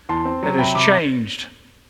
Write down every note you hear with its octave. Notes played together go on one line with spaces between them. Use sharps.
E2 A5 C6
C4
F#3
C3 G5 B5
C3 B5 D6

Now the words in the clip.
that has changed